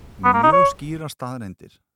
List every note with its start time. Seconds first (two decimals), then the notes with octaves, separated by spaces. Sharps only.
0.24 B3
0.34 A#3
0.43 D#4
0.52 C#5